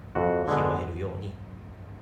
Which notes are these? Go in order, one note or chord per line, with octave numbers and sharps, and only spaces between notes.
F2 F#4
D3 G#3 B3